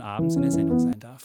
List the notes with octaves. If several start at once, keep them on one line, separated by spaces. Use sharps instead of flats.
E3
C#4
E3
B3